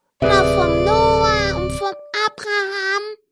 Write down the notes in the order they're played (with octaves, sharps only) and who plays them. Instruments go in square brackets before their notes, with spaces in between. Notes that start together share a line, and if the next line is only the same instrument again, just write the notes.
[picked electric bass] D1 C3 [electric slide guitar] G#4 B4 E5 [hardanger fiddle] D5